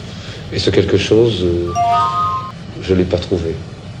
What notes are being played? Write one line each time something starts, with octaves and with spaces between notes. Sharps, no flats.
D6
F5
A#5
D#6
C6